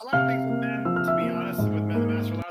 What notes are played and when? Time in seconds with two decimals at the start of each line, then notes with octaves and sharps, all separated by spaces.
0.13 C3 F5 F6
0.49 A#3
0.85 F3 E6
0.96 F6
1.07 E5 E6
1.21 A#3
1.58 G#2
1.94 A#3